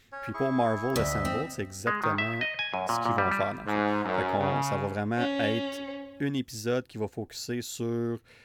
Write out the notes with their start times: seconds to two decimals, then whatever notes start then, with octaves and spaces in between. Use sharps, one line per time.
0.12 C#4 C#5
0.34 E4 G#4 C#6
0.96 D2 D#5 E5
1.25 C4
1.87 G#3
2.04 D#3
2.18 E5
2.41 D#5
2.59 G#5
2.74 F#2
2.89 A#2
3.05 A#2
3.18 G3
3.32 G3
3.67 G#2
4.05 F#2
4.39 C#3
5.17 C#4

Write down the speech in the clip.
Puis pour Marvel Assembled, c'est exactement ce qu'ils vont faire, dans le fond. Fait qu'on, ça va vraiment être un épisode qui va focuser sur